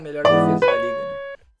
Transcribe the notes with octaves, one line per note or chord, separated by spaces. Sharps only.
G#2 E3 G#3 B3 D5
B4
C#5